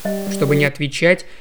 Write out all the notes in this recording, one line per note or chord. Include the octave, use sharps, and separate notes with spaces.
G3 D#5
G3
F#3 A4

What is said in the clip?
Чтобы не отвечать,